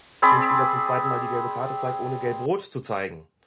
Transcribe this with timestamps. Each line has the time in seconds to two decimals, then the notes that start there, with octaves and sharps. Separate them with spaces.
0.22 C4 G#4 D5 B5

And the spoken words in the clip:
einem Spieler zum zweiten Mal die gelbe Karte zeigt, ohne gelb-rot zu zeigen